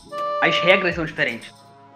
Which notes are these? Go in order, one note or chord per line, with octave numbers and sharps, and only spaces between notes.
D5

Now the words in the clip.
as regras são diferentes.